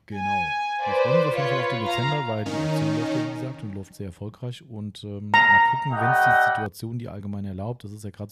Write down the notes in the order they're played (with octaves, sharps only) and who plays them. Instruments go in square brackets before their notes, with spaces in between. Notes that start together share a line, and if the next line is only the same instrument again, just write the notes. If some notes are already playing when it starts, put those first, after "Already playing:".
[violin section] G#5
B4 C5 D5
F4 B4 C#5
F5 A#5
[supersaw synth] D#3 C#4 D#4
[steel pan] A#5
[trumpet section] G3 A3 D#5 F#5 G5